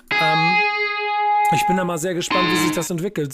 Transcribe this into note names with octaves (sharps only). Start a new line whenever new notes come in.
G#4
D#4 C6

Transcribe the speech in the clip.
Ähm, ich bin da mal sehr gespannt, wie sich das entwickelt.